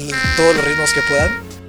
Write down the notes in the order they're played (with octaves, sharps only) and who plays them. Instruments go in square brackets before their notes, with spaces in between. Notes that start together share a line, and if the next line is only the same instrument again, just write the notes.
[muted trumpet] C4
A#4